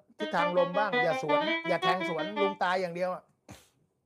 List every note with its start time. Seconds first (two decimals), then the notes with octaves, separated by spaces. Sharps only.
0.20 D#4
0.38 D4
0.57 C#4
0.74 C#4
0.93 B3
1.10 C4
1.29 D4
1.40 D#4
1.47 E4
1.64 E4
1.82 F#4
2.00 E4
2.18 D#4
2.36 D4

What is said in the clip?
ทิศทางลมบ้าง อย่าสวน อย่าแทงสวนลุงตายอย่างเดียว